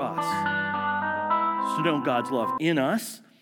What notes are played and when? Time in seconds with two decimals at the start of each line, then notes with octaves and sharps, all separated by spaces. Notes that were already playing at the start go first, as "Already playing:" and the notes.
Already playing: E3
0.18 D4
0.31 G2
0.46 D4
0.74 B3 D4
1.02 D#4
1.16 G#3
1.30 E4
1.58 C4
2.01 B2
2.43 C4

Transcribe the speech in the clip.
us. It's to know God's love in us